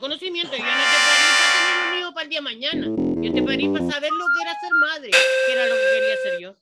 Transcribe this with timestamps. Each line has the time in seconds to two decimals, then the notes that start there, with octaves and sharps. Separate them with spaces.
0.61 A#3 C4 C#4 F4 F#4 D5
2.72 F1
2.85 A2
2.97 F1
3.16 E2
3.32 B1
3.48 A1
3.62 G2
3.79 F2
4.09 D#6
4.25 F6
4.40 G#5
4.71 F6
5.13 C5